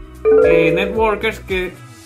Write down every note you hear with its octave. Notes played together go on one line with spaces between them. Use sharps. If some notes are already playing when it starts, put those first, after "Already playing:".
A4
C#4
B4
D5
F4